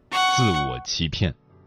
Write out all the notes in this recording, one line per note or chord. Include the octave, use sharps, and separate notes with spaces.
F#5 C#6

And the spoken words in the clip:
自我欺骗；